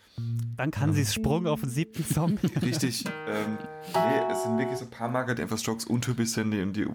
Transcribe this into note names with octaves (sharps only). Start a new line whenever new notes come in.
A#2
G#2
A3
D#3
F#4 E5 G#5 A#5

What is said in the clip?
Dann kann sie Sprung auf den siebten Song. Richtig. ähm, nee, es sind wirklich so ein paar Marker, die einfach Strokes untypisch sind, die, die,